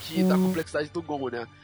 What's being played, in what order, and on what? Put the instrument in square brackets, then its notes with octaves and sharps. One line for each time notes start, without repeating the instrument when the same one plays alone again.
[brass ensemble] F#3